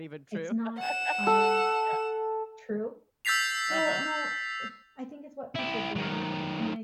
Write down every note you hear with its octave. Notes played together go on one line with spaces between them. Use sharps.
F#5 E7
A4
E6 G6 A6 B6 C7 F7
E4 G4
D#3 F#3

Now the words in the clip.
even true. It's not always yeah. true. Uh-huh. Well, no, I think it's what people believe. And I